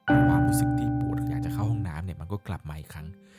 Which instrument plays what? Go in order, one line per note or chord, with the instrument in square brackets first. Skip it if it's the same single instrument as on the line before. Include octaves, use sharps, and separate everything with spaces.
[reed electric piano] C#2 B2 D4 G5 F#6